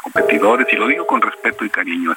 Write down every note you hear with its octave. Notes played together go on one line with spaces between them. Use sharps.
G4 G#4 A#4 D#5 E5